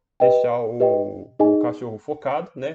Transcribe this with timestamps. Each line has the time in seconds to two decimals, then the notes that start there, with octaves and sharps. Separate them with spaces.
0.20 G4 B4 D#5 G5
0.80 G4 B4 D#5 G5
1.39 D#4 G#4 D#5 G#5